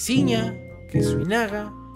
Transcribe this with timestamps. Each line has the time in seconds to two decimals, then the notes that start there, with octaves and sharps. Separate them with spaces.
0.15 B2 F#3 B3 E4
0.94 E2 B2 G#3 D4 G#4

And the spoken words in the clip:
Ciña, que Suinaga